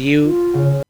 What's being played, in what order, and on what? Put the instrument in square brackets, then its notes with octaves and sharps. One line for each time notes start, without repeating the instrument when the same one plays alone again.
[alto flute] F4
[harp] C#3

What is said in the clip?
you.